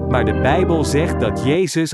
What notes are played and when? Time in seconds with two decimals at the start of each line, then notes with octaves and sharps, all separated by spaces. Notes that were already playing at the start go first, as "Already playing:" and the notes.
Already playing: E2 C3 D#3 G3
0.11 G4
0.30 C5
0.49 E2 C3 D#3 G3 G#4
0.74 E4
0.99 F4
1.25 F#2 D#3 G3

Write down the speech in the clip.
maar de Bijbel zegt dat Jezus